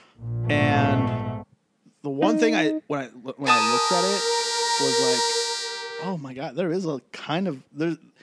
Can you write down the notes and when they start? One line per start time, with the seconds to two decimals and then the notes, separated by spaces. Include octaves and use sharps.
0.16 A#1 A#2
0.47 G#2 B2 A3
2.22 D#4
3.47 G4 A#4 G#5 A5 D#6